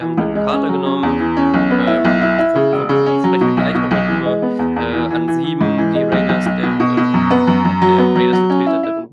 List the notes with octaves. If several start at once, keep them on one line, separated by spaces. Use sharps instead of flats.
E3
C#2
G#3
C#4
F#3
C#4
E2
E3
C#4
B1
B3
E4
B1
E4
E4
C#3
E1
C#3
C#4
F#3
B2
B1
B2
B1
E3
G#3
B3
E2
E2
E3
E3
E3
E3
G#2
E3
G#3
B1
B1
B1
B2
B2
B2
F#2
B3
F#2
F#2
F#3
B3
F#3
F#3
C#4
E4
E4